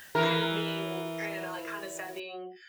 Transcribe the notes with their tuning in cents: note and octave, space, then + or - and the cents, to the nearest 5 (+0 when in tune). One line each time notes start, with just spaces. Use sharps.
E3 +0 A#4 +0